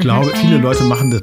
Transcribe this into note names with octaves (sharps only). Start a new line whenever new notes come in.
C5
A3
G#4
D7